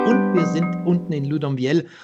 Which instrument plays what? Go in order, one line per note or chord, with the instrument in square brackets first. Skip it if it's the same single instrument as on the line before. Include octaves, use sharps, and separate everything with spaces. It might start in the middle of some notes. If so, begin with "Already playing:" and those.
Already playing: [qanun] B3 D4 G4 C5
[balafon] G3
F3
F3